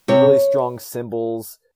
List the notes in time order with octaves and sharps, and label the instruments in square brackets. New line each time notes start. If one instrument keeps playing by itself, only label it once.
[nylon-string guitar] C3 C#5